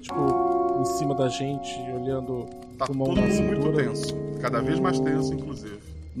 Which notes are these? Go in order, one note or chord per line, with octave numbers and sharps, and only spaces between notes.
F#3 C#4 F4
D3 G#3 B3 C4 E4 D#5
C3